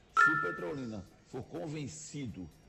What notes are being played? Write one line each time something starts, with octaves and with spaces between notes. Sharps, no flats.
E6 F6 A6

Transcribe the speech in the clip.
se o Petrolina for convencido